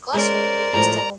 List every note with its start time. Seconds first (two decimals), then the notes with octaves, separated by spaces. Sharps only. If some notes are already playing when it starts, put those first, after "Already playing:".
0.14 G#3 C#4 A#4 C5 D5
0.73 A2 F3 G#3 A#5